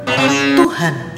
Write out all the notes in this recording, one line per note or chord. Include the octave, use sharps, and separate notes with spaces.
B2 B3
C3 C4
C#3 C#4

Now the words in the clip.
Tuhan